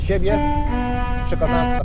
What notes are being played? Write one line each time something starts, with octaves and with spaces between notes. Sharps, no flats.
D4
B3
B3